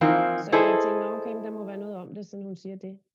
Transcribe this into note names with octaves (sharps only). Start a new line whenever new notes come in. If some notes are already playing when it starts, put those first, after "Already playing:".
E3 F3 A#3 C4 D#4
E4 G#4 A4 B4 C5 D#5